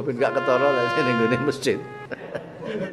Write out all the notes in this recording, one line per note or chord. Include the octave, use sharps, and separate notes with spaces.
F4
G#4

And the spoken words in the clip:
ben gak ketara lah ning masjid